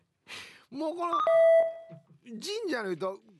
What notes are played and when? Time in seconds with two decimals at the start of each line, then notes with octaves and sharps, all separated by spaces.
1.13 D6
1.20 D#6
1.27 E5